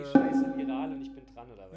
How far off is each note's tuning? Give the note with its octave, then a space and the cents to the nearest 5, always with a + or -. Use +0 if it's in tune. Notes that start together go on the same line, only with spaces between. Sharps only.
C#4 -40